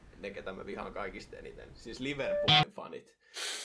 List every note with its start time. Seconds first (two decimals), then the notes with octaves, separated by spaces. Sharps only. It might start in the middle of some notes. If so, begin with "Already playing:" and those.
2.24 D5
2.49 D#3 F#5